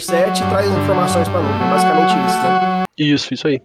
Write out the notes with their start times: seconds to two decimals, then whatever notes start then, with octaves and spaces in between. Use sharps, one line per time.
0.08 F#3
0.25 F#3
0.42 G2
0.59 G2
0.76 D3
0.93 F#3
1.10 G2
1.27 G2
1.43 A3
1.60 F#3
1.77 F#4
1.94 F#3
2.10 A3
2.27 F#4
2.44 F#3
2.61 F#3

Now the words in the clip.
7 e traz as informações para a nuvem. Basicamente isso, né? Isso, isso aí.